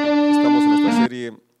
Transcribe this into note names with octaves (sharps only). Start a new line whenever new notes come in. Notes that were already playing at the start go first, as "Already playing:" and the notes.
Already playing: D4
A#3